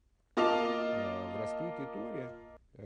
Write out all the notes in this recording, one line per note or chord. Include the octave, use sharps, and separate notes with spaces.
A#3 F4 D#5 A5 D6 F7